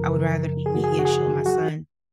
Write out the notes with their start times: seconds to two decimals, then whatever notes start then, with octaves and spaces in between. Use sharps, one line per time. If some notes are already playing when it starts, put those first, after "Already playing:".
Already playing: F#2 C#3 F3 A#4
0.66 G#4
0.75 F#4
0.84 G#4
0.99 F#4
1.05 G#4
1.46 F#3 F#4